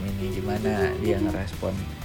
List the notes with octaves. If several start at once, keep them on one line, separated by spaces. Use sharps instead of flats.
F#4
F#4
G4
G4
F#4
F4
D#4